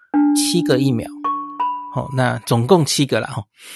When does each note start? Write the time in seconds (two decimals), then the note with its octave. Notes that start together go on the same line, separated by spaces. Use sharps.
0.14 D4
1.24 C#6
1.60 B5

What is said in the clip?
七个疫苗，好，那总共七个了哈。